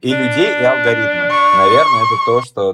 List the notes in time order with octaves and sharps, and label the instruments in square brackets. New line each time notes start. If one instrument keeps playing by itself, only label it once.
[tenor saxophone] D4
[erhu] C#6